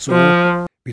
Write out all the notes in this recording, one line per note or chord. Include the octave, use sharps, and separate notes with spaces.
F3